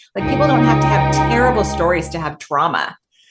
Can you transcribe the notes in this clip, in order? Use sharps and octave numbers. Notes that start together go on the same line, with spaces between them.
C#2 D#4 G5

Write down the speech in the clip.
like people don't have to have terrible stories to have trauma